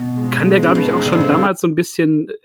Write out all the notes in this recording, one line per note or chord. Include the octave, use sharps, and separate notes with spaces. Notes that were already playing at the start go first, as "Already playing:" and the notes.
Already playing: B2
G#2 F3 G#3
C#3
B2
C3
D#3
D3
C#3 F3 G#3 C4 F4
D3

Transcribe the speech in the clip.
kann der, glaube ich, auch schon damals so ein bisschen